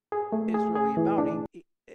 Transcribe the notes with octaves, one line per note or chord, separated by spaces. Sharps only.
G#4
A3
G#4
G#4
E3
D4